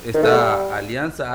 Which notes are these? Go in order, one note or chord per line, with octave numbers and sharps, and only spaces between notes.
D#3
A3
G3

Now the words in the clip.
está Alianza,